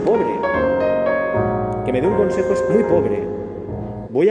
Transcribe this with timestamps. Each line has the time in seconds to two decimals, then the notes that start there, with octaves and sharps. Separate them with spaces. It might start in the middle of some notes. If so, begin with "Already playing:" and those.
Already playing: F#1 F#2 F3 G#3 G#4
0.14 A#4
0.43 C#5
0.54 F#1 F#2 D#3 A#3 C5
0.80 D#5
1.06 C#5
1.33 A#1 G#2 F#3 A#3
2.04 A#4
2.11 F2 D#3 F#3 A#3 C5
2.31 C5
2.50 C5
2.70 G#4
2.84 A#4
2.89 G#1 F#2 F3 G#4
3.68 A#1 G#2 D#3 A#3